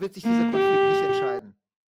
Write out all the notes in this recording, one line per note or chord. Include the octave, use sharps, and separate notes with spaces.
A#3
G4